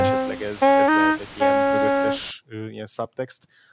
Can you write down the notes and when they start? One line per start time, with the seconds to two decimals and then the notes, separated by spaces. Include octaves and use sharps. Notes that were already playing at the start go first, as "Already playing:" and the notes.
Already playing: C4
0.62 C#4
0.88 D#4
1.41 C#4